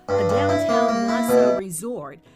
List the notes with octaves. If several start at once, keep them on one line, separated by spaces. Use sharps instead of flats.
G2
G2
E4
A#3
A#3
E4
B2